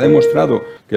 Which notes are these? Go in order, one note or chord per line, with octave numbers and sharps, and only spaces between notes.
A#4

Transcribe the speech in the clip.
demostrado que